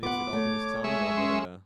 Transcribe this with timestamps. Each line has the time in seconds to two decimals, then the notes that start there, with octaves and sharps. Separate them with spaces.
0.03 B3 F4 F#5 D6
0.33 A3 C#5
0.84 G#3 E5 C#6
1.17 C#4 C6